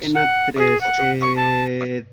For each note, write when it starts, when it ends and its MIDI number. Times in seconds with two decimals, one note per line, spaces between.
0.15 0.49 78
0.58 0.80 68
0.81 1.11 78
1.22 1.35 85
1.36 1.64 81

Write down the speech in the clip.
en A3. Ocho, Eh, A1.